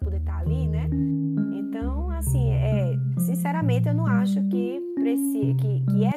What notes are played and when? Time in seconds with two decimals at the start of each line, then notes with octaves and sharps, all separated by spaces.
0.02 D#2
0.46 D#3
0.92 C#4
1.37 G#3
1.82 C#2
2.27 C3
2.72 G#3
3.17 F3
3.62 A#2
4.07 G3
4.53 F4
4.97 C#4
5.43 C3
5.88 G3